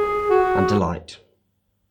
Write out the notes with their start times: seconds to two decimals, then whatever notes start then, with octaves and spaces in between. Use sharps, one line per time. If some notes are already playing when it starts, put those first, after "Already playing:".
Already playing: G#4
0.30 F#4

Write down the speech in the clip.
and delight.